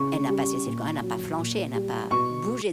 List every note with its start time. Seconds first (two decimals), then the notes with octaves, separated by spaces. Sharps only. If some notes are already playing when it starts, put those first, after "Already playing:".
Already playing: C#3 C#6
0.30 G3
0.66 A#2
1.01 F#3
1.38 A#2
1.75 G3
2.11 B2 C#6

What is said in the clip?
Elle n'a pas cessé le combat, elle n'a pas flanché, elle n'a pas bougé